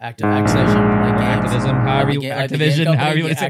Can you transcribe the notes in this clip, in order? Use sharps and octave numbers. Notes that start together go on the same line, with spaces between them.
G#2
A#1
G#3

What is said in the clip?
Acti- And stuff. Activision, like or games. activism, however the you ga- like Activision, company, however you want to say.